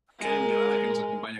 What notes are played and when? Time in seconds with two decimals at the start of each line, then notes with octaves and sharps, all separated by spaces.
0.20 G#3 A#4